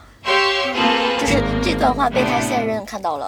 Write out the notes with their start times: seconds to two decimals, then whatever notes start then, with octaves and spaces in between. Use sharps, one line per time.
0.25 G4 C#5 F5 C6 C#6 E6
0.74 A#3 C4 F4 G#4 A4 B4
1.24 G#1 A#3
2.13 A2 C3 B3 D4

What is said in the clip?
啊，就是这段话被他现任看到了。